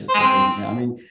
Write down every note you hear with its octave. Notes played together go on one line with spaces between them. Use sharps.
C5
G#3
C4